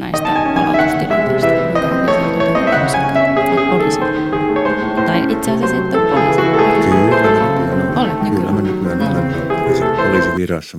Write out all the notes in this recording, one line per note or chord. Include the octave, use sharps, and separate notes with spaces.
D#3 D#5
A5
D#3
G#5
C#4
G#5
D#3
E5
D#3 F#5
D#3
G#3 E5
C3
E3 E5
E3
C4 D#5
C4
A3 C#5
E3
E3 C#5
C4 D#5
E5
C#3 F#5
C#3
G#5
C#4
C#4 E5
C#4 G#4
C#4 G#4
D#3
A4
D#3
D#3 C5
D#3
D#3 G#4
A3
C#5
G#3 C5
A2
A2 C5
C#4
A3
C3
F#3 C5
F#3
E3 A4
C#3
G#4
E3
F#4
E3
A4
A3 G#4
E3
E3 G#4
A3 C5
F#3 A4
C#3
C4
C4
D#3
A3
D#3
D#3
F#3
F#3
C4
C#3
C4
E3
E3 G#4
C3
A3 A4
E3 C5
C4 C5